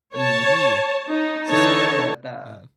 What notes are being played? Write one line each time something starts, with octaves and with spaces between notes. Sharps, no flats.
C#5 A5
D#4
D3 E3 D#4 C#5 A5